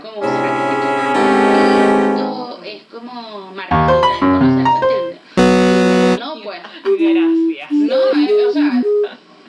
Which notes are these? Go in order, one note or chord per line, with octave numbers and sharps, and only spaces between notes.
A2 C3 C#4 D4 E4 G#4
D#3 G#3 A3 B3 C4 G4 A4
D#2
C5
B5
F#2
C3
A#5
C5
F#3 B3
G4
E4
D4
C5
D4
G#4
D4
B3
G#4